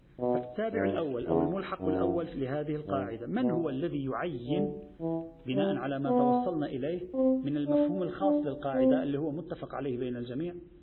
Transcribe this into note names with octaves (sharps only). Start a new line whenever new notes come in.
B2
G2
E2
F#2
G2
B2
D3
E3
G3
B3
C4
D4
D4
C4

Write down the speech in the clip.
التابع الأول أو الملحق الأول لهذه القاعدة من هو الذي يعين بناء على ما توصلنا إليه من المفهوم الخاص للقاعدة اللي هو متفق عليه بين الجميع.